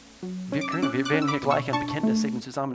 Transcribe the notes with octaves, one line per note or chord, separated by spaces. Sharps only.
F#3
C#4
D6
E6
C#4 D6 F#6
D6 F#6
C#4
E6
B5 D6
B2
C#6 E6
D4 A5 C#6
A3